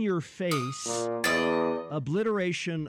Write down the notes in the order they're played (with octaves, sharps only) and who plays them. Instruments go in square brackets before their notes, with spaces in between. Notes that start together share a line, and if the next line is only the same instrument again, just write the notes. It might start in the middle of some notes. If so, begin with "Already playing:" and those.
[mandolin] D#6
[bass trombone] A#2
[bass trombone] E2 [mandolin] D5 D#5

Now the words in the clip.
your face obliteration